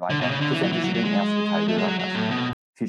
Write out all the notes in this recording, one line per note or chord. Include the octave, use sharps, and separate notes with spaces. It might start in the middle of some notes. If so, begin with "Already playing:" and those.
D3
B2
C#3
D3
E3
F#3
E3
F#3
F#3
G#3
A3
G#3
F#3
F#3
A2
B2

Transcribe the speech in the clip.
weiter, sofern du schon den ersten Teil gehört hast. Viel